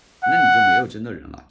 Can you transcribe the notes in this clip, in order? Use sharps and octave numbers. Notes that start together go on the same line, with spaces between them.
F#5